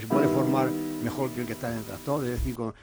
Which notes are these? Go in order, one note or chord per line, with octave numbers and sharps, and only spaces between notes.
D#3 G3 B3 E4